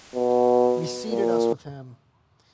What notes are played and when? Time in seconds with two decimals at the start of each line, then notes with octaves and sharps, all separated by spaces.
0.15 B2
1.11 A#2